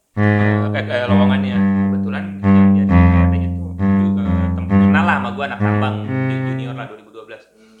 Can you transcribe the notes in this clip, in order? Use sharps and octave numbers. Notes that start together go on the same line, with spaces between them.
G#2
G2
G2
G2
F2
G2
F2
G2
G#2
C3